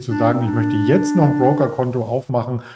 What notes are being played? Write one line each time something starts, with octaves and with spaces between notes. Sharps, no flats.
D4
C4
D#4
D4
A#4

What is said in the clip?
zu sagen, ich möchte jetzt noch ein Brokerkonto aufmachen